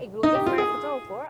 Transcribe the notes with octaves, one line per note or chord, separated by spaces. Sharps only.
D#4
G4
F4
G#4